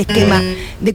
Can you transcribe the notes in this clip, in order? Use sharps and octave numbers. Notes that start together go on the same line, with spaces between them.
G#3
G2
G#2
F#2
F#3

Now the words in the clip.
esquema de